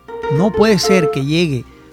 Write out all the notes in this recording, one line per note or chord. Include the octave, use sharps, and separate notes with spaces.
A#4
A#4
F4
A4
F4
A4 F5
A4